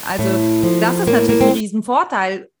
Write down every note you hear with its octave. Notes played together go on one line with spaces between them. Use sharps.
A2 A3
F3
A2 A#3
A#3
C4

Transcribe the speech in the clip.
Also das ist natürlich ein Riesenvorteil.